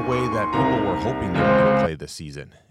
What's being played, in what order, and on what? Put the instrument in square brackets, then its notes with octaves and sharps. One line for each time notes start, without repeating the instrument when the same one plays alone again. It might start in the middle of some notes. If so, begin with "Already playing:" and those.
Already playing: [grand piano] D#2 D#3 A#3 G#5 C#6
C#6
C6
C2 C3 D#3 A#3 A#5
C#2 C#3 G#3 C4
C5
C5
G#4